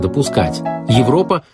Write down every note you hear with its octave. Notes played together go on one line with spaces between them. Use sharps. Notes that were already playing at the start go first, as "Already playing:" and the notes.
Already playing: A#2 F#3 C#4
E5
E3 A#3 C#4 D#5 F#5
E5 G#5
E5
E3 A#3 C#4 D#5 F#5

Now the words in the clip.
допускать. Европа